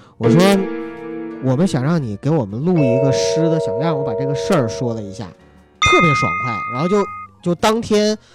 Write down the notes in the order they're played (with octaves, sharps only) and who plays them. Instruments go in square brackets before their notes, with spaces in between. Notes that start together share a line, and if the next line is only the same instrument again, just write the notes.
[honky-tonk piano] E3 A3 A#3
[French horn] A#4 [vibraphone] C#5 E5
[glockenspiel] D#6 C7 D#7